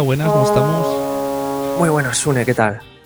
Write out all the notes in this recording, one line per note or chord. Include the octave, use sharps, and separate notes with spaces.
G#3
C#3